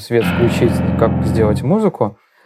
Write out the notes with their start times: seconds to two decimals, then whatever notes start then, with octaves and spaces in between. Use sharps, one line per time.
0.22 C2 F2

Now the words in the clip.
свет включить, как сделать музыку,